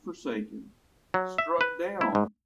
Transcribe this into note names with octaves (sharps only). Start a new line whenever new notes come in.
F#3
E5
B4
E4
G#2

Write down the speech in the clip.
forsaken. Struck down,